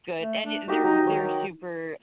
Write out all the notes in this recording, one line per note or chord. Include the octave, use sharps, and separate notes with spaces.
A3
D4
D#4 F#4 G4 A#4
F#3 D#4
D#3 C#5